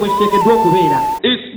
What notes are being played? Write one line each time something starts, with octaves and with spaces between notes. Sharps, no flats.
B5
C6
B5
A5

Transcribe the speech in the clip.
bwe kiteekeddwa okubeera. It's